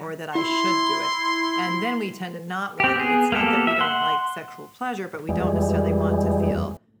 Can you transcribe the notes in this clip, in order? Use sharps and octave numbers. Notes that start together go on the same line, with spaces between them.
E4 C6
C4 G4
B3 G#4
A#3 B3 G4 A4
E5
F#5 C6
F2 E3 G3 G#3